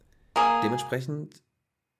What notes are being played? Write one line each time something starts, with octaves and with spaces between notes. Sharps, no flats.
A#3 G#4